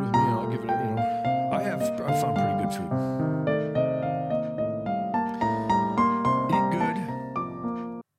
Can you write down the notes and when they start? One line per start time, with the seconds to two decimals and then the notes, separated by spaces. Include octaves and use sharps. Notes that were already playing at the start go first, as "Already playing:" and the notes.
Already playing: G3
0.14 A#2 A#5
0.42 A3
0.69 A3 G5
0.97 A#3 F5
1.25 C3 F5
1.52 G3 D#5
1.80 A#3 D#5
2.08 D3 F5
2.36 G3 F5
2.64 G3
2.91 C3
3.19 D#3
3.47 A3 D5
3.75 C3 D#5
4.02 D#3 F5
4.30 A#3 D#5
4.58 A2 D#5
4.86 G3 F5
5.14 A#3 A5
5.41 A2 A#5
5.69 G3 A#5
5.97 A#3 C6
6.25 C3 C6
6.53 G3 A#5
6.80 A#3 A5
7.08 C3 A#5
7.36 F3 D6
7.63 A#3